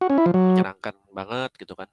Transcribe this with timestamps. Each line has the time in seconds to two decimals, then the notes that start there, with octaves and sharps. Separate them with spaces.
0.01 F#4
0.10 C#4
0.18 E4
0.26 F3
0.34 F#3